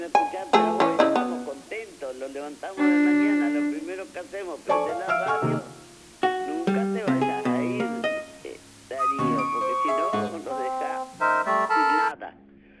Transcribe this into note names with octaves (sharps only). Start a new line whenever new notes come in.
G#5
F3 A3 G#4
E3 C#4
C#3 E4 D#5
B3
D4
A4 C5 D5 G#5 A5 C#6
F5
E5 F5 E6 F6 D7
A4 F#5 G#5 C#6 F6
C3 D#3 A#3 D#4
F#4
G3
C3
G#4
B2
A#3
D#5
D#6
D#2 B2 C#4 C#6
D#6 D7
C5
G#4 E5
G#2
C4
D#4 A#4 C5 E5
G3 A3 D5 E5
A4 A#4 A5 B5